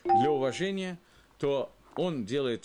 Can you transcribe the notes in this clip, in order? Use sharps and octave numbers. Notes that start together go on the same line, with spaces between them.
F4 G5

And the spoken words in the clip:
для уважения, то он делает